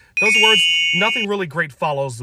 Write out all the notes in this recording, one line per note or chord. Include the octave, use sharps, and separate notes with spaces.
D#7
C#7
F7
F#7